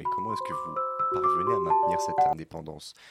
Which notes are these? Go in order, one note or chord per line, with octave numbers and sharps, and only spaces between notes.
F#4 B5
C6
C5
D6
C5 E6
E6
F#4
D6
G4 C6
A5
D5
D5 F#5